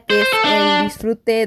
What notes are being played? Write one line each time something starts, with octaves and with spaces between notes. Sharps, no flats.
C5
C5
A4
D4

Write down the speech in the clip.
que es el disfrute